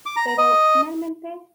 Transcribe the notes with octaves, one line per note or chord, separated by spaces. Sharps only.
D6
A#5
A#5
D#5